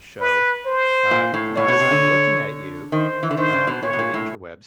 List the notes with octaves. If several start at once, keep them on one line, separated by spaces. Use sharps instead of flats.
B4
C5
A#2
A2
A2 C#5
B2
C3
D3
D#3 C5
E3
D3
D#3 C5
C#3
B2
A#2 C#5
B2
A#2
A2